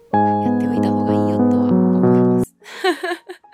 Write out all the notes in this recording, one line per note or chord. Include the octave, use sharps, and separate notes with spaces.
G#2 G#5
B3
G#2
G#2
B3
F#3
B2